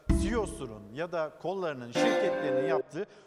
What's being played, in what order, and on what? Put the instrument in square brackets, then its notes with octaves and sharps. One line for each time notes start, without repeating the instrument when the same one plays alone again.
[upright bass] E4
[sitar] B3 D4 F4 [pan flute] C5
[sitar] G2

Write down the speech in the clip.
CEO'sunun ya da kollarının, şirketlerinin yaptığı